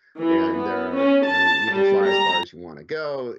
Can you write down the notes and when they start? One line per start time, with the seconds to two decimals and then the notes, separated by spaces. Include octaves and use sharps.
0.20 E3
0.58 B3
0.98 C#4
1.28 A5
1.75 G3
2.08 A#5